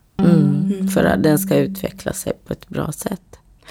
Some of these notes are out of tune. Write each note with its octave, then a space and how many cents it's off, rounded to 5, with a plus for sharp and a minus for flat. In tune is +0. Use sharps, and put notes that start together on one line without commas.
G3 -30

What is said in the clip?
Mm, mm. För att den ska utveckla sig på ett bra sätt.